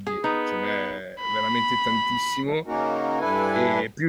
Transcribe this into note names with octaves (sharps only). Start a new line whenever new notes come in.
G#4
B3 D#4
B5
C#3 A#3 C#4 D#4 F#4 A#4
G2 D4 E4 A4 B4 G#5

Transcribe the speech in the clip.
dietro, ce n'è veramente tantissimo e più